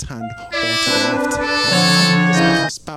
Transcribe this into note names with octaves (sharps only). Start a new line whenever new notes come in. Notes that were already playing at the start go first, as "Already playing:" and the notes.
F5
E4 D5
C4 D4 B4
A4 D6
D3 F3 C4 C#5
C#3 E3 D#5 G6